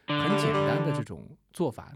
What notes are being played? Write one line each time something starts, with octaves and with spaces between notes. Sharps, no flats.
D3
G3
A3
G3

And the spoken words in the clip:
很简单的这种做法。